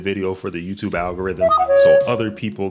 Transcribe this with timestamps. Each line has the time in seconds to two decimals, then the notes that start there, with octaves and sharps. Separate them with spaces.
1.41 E5
1.50 D#6
1.59 F#5
1.68 C#5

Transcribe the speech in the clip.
video for the YouTube algorithm so other people